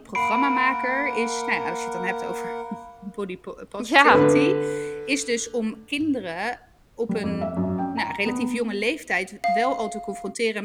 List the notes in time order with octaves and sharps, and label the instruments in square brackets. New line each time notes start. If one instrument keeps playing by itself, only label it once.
[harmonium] A#3 A#4 F#5 [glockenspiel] B5 C7 D7
[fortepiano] D3 B4
[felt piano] G3
F2
E5
F#2
G5
A#5
B3
[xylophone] F5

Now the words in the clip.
programmamaker is, nou ja, als je het dan hebt over body po- positivity, is dus om kinderen op een nou, relatief jonge leeftijd wel al te confronteren